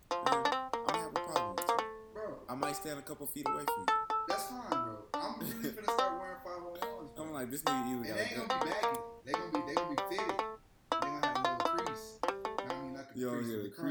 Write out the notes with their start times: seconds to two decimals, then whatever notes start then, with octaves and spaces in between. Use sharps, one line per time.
0.11 F3
0.26 C4
0.32 A#3
0.45 D4
0.52 C4
0.73 A#3
0.89 G3
0.94 A3
1.16 F3
1.36 F3
1.58 F3
1.69 A#3
1.79 A3
2.63 G4
3.46 A4
3.68 A#4
3.88 A4
4.10 A4
4.30 G4
4.72 E4
5.14 D4
5.88 A#3
5.98 C4
6.82 A#3
7.67 C4
8.50 C4
8.61 A#3
8.72 A3
8.83 A#3
9.34 A3
9.55 F3
9.77 F3
9.98 G3
10.18 A3
10.29 G3
10.39 A3
10.92 E4
11.02 F4
11.23 D4
11.35 G4
11.44 F4
11.60 F4
11.65 E4
11.78 A#3
11.86 A3
12.23 F3
12.28 G3
12.45 A3
12.58 G3
12.70 F3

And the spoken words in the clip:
then I'm gonna have a problem with you. Bro, I might stand a couple feet away from you. That's fine, bro. I'm really gonna start wearing 501s. Bro. I'm like, this nigga either and they ain't gonna be baggy though. They gonna be they gonna be fitted, and they gonna have a little crease. Now I mean, not the You crease, get the crunch.